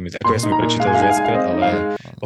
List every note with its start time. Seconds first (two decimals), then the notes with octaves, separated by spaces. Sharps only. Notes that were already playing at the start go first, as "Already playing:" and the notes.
0.24 A#2 C6
0.43 D#4
0.52 A#5
0.61 A#2
0.79 G#3 F5
0.87 G#5
0.94 F5
0.98 D#4 G#5
1.10 F5
1.16 G#3 G#5
1.24 F5
1.34 C4 D#5
1.53 D#4
1.62 F5
1.71 G#3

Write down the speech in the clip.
mi, ako ja som ju prečítal už viackrát, ale áno, áno.